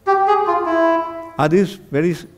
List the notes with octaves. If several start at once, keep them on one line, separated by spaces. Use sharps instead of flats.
G4
G#4
F4
E4